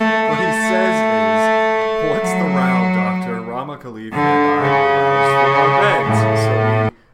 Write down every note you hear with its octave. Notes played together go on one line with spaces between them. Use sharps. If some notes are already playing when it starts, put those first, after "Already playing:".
Already playing: A3
A3
F#3
D3
C#3
A2